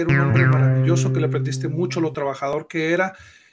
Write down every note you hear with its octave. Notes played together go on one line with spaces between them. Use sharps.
C#3
A2
C3